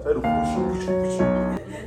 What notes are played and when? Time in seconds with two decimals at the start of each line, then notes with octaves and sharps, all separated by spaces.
0.24 D#2 F5
0.56 F#3
0.88 F#3 C#5
1.19 B1 C#5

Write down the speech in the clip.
trying to push you, push you, push you,